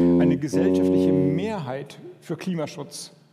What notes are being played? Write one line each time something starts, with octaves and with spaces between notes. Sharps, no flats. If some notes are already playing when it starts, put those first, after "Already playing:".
Already playing: F2
F#2